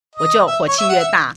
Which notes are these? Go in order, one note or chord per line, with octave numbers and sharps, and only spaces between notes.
D#5
E5
C#5
E5
F#5
E5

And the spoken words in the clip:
我就火气越大。